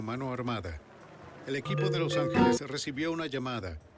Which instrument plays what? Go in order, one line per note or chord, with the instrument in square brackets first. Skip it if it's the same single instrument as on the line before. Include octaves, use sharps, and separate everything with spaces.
[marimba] D3
F4 A#4
E4 C5
[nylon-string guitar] B3 A4 A#4 [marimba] F4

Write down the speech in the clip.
mano armada, el equipo de Los Ángeles recibió una llamada